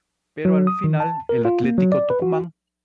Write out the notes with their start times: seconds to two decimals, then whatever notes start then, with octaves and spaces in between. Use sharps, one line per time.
0.45 F#3
0.67 D#6
0.84 D#3
1.00 A5
1.29 A#4
1.45 F4
1.64 A#3
1.78 F#3
1.92 D5
2.10 B4
2.22 F#4